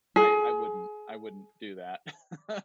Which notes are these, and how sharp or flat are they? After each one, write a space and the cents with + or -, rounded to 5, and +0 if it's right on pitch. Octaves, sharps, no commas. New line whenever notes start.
G#4 +25